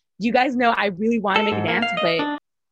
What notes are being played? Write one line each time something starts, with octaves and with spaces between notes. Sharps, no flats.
A4
G#2
A#3
F5
D#5
D4